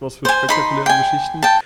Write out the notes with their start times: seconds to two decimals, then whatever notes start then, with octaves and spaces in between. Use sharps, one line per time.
0.25 C5 G#5
0.49 D#4 B5 C6
0.86 G5 G#5
1.43 G5 A5